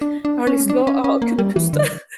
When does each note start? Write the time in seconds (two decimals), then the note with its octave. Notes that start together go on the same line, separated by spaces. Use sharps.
0.01 D4
0.25 D4
0.47 C#4
0.70 D4
0.87 C#4
1.04 C#4
1.22 A#3
1.39 G3
1.56 E3
1.73 D3